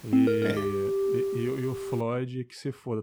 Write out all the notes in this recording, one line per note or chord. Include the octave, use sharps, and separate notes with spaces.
C4
A#4
A#4
G4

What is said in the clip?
E, É. e, e o- e o Floyd, que se foda.